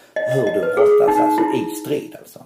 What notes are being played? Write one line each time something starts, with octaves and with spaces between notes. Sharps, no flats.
D#5
D#5
D#5
B4
G#4
D#4
E4